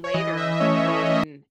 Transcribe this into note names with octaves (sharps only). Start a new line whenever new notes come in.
C#5
E3 D#5
E5
E5
A3 C#4 C#5
E3 D#5